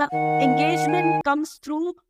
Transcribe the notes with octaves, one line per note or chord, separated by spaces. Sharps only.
D#3 F#5
G#5